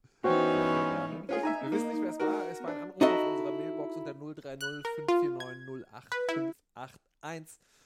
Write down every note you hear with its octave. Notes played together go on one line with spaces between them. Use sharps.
E3 B3 C#4 D#4 F#4 C5 G5
C#4 F4 G#4
D#4 E5 G#5 A#5
A#3
F#4 A#4
D4
D#4 E4 F#4 A4 D#5 E5
F#6
A#4
F4
G#6
B4
E4